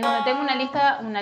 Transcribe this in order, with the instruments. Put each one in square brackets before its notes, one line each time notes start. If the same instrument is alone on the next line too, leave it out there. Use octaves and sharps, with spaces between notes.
[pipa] C#4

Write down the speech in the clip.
donde tengo una lista, una